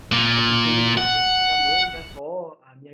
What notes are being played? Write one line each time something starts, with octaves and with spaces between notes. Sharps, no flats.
A#2
F#5